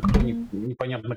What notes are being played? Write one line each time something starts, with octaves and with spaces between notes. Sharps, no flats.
G3
C3
F#3
A#3